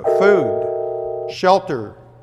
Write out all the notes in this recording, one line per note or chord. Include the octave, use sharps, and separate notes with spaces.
F#4 A4 A#4 D#5 E5 G5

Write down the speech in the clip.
food, shelter,